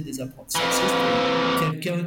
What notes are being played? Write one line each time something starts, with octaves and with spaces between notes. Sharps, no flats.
F2 E3